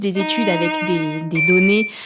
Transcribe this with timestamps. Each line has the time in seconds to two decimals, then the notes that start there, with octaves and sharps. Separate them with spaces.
0.17 D#4
1.36 D7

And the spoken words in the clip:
des études avec des, des données